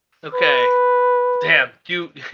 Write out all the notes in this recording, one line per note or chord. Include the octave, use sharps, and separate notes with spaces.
B4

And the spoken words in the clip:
Okay. Damn, you